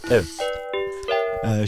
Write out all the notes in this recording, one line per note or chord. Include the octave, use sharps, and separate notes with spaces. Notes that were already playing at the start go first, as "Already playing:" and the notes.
E4
B4 D5 G5
G4
A#4 C#5 E5 G5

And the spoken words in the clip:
Evet. Ee,